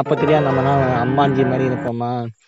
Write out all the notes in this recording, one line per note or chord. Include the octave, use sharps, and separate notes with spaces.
C#3 A4
A#4
E2
D#5
F#3 C5
F#1 B4
C#3
E2
D3
G2
G3
A1 F4
D3